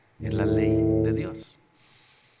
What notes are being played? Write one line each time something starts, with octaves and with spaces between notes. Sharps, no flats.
D#2 A2